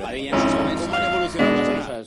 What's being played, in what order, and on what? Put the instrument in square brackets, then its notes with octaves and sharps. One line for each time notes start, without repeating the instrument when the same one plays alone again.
[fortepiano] G#1 F2 E4 [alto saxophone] C#4
[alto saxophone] F5
[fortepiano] B2 G#3 [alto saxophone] D4